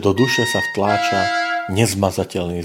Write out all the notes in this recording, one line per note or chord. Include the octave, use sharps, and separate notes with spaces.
A#5
E4 F5